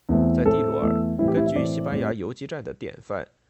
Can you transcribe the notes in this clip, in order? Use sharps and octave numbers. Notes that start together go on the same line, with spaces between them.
E2 E3 A3 C4
A2 A3 C4 A4
E2 E3 A3
A2 E3 G3 C4 E4
G4
E4
E5
A2 E3 A3 C4 D5
A2 G3 C4